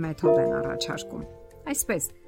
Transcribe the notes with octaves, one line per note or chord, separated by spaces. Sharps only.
F4 A#4 E5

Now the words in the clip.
մեթոդ են առաջարկում։ Այսպես,